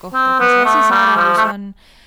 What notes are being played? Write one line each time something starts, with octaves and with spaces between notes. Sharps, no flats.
C4
B3
A3
G3
F3
A3